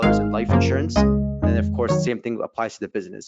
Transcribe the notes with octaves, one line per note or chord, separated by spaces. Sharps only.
G#1 G#2 D#3 G#3 F5
F#2 C#3 F3 A#3
C#2 C#3 G#3 D#5
F2 D#3 G#3
D#3 F#3 C#5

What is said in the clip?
in life insurance. And of course, same thing applies to the business.